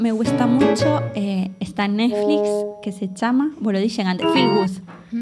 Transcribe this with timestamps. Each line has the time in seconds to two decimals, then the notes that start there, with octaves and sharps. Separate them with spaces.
0.25 B2 D3 C#4
0.61 A3 A#3 C#4 D4 E4 G#4
0.79 A#2 C#5
2.11 G#3
4.22 E4 G#4 F7
4.36 D3 G3 F4 A#5 C#7